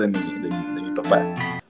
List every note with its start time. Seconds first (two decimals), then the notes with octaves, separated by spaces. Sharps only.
0.15 D4
0.51 F4
1.04 F2 E5 A5
1.37 B2 B5